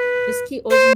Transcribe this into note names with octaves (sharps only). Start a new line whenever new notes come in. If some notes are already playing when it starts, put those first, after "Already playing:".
Already playing: B4
C5